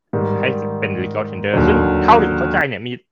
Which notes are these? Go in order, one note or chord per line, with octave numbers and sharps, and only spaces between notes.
G#2 D#3 G3
D#2 D3 F#3